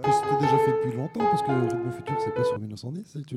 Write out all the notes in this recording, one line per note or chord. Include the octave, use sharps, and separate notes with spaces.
G#4
G#4
A4
G#4
F4
A4
B4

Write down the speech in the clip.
Puis c'était déjà fait depuis longtemps, parce que Rythme Futur, c'est pas sur 1910, tu